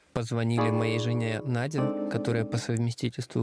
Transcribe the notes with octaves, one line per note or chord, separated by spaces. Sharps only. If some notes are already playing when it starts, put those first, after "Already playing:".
D#4 F4 G#4 D5 B5 C#6
G#3 C4 D4 D#4 A4 D5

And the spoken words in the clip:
позвонили моей жене Наде, которая по совместительству